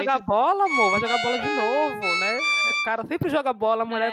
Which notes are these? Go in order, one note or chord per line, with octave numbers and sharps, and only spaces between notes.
C#6 C#7
F5 F#5
G#4
E6 C#7
D6